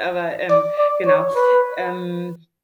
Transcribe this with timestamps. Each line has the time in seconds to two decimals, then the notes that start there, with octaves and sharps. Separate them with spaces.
0.50 D5
0.78 D5
1.07 C#5
1.35 B4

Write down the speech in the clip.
Aber ähm, genau. Ähm,